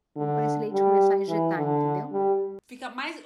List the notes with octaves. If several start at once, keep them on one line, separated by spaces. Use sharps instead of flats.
D3
G3
E3
D3
G3